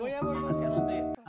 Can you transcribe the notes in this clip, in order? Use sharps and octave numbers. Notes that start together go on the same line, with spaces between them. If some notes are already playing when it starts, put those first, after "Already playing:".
D#2 D#6
C#6
D#3 D#5
E5
D#3 F#5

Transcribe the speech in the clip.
Voy a bordo ¿Hacia de una dónde? nave espacial.